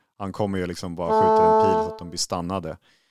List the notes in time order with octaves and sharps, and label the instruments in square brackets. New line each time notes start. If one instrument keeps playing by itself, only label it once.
[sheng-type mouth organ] A3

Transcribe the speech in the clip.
Han kommer ju liksom bara skjuter en pil så att de blir stannade.